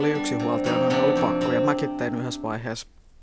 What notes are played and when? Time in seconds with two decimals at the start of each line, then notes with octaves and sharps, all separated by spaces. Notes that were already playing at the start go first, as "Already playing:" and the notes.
Already playing: B3 D4
0.15 G3
0.40 C3
0.65 F2 C4 D#4
0.90 C3 B3 D4
1.16 F2 C4
1.41 C3 C4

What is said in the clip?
oli yksinhuoltajana, niin oli pakko. Ja mäkin tein yhdessä vaiheessa